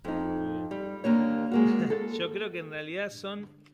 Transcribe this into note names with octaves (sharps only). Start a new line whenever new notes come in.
F2 D#4
G3
D#2 A#3 D4 C#5
G#3 A#3 F#4
A4